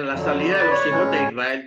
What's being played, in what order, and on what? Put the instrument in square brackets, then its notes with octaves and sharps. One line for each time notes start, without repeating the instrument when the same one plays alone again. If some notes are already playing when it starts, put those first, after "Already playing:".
[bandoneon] F2 D3 F#3
D5
B4
C#5
A2 G#3 C#4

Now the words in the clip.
la salida de los hijos de Israel